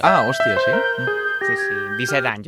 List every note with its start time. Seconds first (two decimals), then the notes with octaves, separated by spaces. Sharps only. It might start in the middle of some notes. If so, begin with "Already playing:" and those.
0.07 E5 G6
0.40 E5
0.57 C5
0.73 A#4
1.07 G#4
1.41 G4 A#6
1.58 G#6
1.75 G6
1.91 G6
2.08 G4 F6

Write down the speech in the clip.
Ah, hòstia, sí? Mm. Sí, sí, 17 anys,